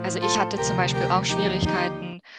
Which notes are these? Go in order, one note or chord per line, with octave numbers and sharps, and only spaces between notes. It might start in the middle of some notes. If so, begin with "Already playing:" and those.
Already playing: A2 F3
F4 A4
D2 C3 F3 G4 A#4
G4 A#4
D#2 D3 F3 D#4 G4
D#4 G4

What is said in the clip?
Also ich hatte zum Beispiel auch Schwierigkeiten.